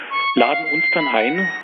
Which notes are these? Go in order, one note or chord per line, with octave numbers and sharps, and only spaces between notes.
C#6
F5
F5
C7
B5
F#5
A#6